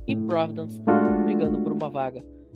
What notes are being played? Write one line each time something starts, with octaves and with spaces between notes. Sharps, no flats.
A2
G#3 A3 D4 F4 F#4 A4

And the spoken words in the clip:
e Providence brigando por uma vaga